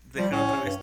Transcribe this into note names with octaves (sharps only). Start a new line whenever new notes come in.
F3 G3
A2 C#4
G2